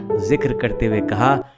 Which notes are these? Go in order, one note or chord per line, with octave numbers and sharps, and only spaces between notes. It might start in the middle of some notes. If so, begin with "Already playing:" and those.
Already playing: A2 G3
A4
A4
B4
E4
D4
F#4
E4